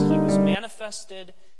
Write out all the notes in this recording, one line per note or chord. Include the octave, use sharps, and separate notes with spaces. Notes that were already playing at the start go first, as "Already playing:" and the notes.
Already playing: D3 G3 A#3
D#4
G3